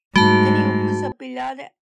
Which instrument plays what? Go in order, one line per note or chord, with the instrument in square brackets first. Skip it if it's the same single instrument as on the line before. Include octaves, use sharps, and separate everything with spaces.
[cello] G#2 [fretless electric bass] G3 A3 [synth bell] F#4 A5